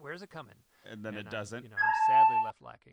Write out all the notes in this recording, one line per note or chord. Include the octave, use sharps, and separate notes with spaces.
G#6
A5
A#5
A5